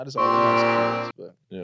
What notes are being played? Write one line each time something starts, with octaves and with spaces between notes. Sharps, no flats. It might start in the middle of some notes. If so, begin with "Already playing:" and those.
A#2 C4 D4 G4 C6 C#6